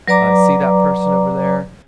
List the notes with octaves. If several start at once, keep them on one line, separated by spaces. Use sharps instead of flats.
F#3 B4 D5 A#5 D6